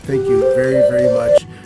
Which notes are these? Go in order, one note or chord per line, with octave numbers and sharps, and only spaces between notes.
G4
G4
C5
D5
D5
C5
D5